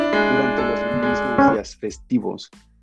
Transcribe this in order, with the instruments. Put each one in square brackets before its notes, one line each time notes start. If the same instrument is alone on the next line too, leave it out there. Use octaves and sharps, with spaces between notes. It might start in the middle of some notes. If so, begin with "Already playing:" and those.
Already playing: [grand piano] D4 [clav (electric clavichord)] E4
[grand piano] G#3
A4
G#3
[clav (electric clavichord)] C#4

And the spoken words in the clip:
durante los mismos días festivos.